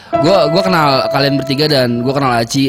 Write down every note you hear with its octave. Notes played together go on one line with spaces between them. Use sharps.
E4 E5